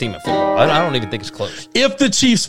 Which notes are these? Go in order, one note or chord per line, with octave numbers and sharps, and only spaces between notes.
F5
G3 D#4 B5
A4 A#4 G#5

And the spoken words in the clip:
team at football. I, I don't even think it's close. If the Chiefs